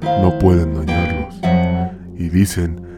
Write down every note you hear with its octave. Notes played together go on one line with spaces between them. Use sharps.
D#3 E4 C5 F5
G2 A#3 B4 G5
F2 F#3 E5 F#5